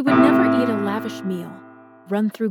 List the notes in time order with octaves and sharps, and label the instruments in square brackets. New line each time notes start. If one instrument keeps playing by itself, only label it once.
[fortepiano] A2 C3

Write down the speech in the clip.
would never eat a lavish meal, run through